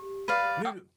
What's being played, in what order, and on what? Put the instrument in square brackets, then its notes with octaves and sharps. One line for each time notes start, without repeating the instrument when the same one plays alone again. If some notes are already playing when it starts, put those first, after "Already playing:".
Already playing: [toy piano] G4
[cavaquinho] B4 D5 F5